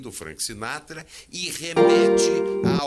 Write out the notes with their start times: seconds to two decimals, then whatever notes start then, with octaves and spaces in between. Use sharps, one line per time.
1.76 G3 A#3 F4 G4 A#4
2.63 F2 A2 F#3